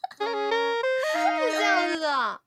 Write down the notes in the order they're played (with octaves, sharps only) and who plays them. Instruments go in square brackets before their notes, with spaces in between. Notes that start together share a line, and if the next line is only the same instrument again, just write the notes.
[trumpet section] C#4 [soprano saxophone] G#4
[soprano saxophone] A#4
G#4
A#4
C5
D#5
[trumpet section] D#4 [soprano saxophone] F5
[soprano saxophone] D#5
D#5
F5
F5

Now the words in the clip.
这样子的。